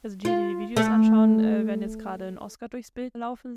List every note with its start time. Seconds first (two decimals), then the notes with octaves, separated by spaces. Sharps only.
0.25 F4
0.77 A3